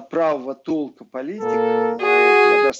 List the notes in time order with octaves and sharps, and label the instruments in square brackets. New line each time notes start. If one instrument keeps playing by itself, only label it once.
[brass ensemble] A#2 A#3 A4
[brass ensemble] F#4 [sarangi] G#4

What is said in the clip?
правого толка политик, э, я бы даже